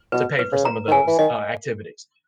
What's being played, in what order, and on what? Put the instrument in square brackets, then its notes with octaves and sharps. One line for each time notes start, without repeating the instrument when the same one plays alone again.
[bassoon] B2 [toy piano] B4
[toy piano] B4
[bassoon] C#3
[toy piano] A#5
[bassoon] D#3
[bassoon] C#3 [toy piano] G#5
[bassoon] E3
[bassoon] D#3 [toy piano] D#5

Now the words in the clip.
to pay for some of those uh, activities